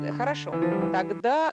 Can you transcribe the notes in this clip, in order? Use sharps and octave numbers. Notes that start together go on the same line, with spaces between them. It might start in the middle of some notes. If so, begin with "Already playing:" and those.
Already playing: D3
E3
F3
G3
E3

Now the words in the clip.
хорошо. Тогда